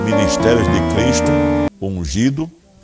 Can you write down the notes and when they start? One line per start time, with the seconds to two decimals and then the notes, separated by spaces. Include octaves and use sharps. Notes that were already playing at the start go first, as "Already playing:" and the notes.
Already playing: F3 A#3
0.11 C#4 D4
0.40 E2 E4
0.59 F4
0.68 E2
0.78 E4
0.96 A#3 D4
1.25 D3